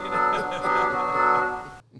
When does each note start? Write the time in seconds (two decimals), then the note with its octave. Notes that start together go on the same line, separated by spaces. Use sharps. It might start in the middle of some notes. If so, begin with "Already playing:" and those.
Already playing: F#3 B3 D4
0.12 A4
0.37 F#3 B3 D4
0.63 G4
0.89 F#3 B3 D4 F#4
1.15 A4